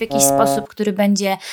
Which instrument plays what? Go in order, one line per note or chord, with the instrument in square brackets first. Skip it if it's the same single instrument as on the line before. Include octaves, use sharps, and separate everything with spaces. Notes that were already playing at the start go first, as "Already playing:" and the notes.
[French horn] C#3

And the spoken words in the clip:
jakiś sposób, który będzie